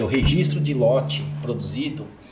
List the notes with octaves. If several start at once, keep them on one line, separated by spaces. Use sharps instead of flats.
D3 A3